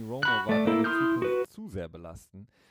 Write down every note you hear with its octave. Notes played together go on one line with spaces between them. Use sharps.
F#4 B5 F#6
A3 D5
A#3 E4 A4
E4 C6 D#6 F6 G6
F#4 B4